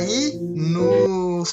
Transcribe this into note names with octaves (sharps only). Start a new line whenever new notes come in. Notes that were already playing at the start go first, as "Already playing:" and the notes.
Already playing: A#2 C5
F3
A2 B4